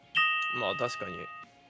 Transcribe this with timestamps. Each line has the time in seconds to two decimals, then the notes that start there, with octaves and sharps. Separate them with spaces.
0.15 D#6 A#6 E7 F7 G7